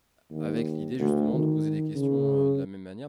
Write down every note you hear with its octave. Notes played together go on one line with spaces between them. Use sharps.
D#2
D2
D#3
C#3